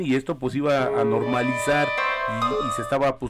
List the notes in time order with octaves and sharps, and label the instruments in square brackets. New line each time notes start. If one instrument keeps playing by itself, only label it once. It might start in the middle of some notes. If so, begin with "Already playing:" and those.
[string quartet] C#3
D5 D#5 B5
[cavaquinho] C5 E5 C#6
[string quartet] D5 [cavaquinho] D#6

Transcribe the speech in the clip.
y esto pues iba a normalizar y, se estaba